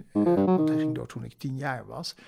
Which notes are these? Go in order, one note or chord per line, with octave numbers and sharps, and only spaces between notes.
G#2
F3
G2
F#3
D#3